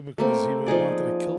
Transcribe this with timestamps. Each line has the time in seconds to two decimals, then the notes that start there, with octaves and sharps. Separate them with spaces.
0.18 A3 A#3 C4
0.66 F3 D#4 G#4 D5